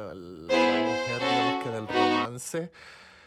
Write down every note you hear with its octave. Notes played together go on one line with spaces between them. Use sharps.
B3 E4 G#4 C5
C5
C#4 F#4 A4
B3 D#4 F#4